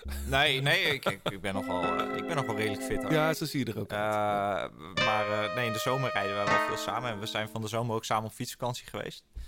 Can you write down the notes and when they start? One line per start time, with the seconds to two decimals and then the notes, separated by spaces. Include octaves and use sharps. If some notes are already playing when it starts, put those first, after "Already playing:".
0.05 C#2
0.47 C#3
1.55 C4 E5
1.82 G#3 F#4 E6
4.97 C5 D5 D#5
6.47 A3 D#4